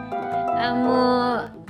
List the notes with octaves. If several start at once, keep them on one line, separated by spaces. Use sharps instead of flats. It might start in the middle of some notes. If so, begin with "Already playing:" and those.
Already playing: B3 G5
G3 F5
F#5
F5
B3 E4 E5
A#3 D#5
E5